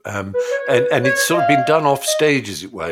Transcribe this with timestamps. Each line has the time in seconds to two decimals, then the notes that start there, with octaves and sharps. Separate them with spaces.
0.34 B4
0.51 C#5
0.70 B4
1.04 C#5
1.34 D#5
1.38 F5
2.07 D#5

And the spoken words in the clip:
Um, and, and it's sort of been done off stage, as it were.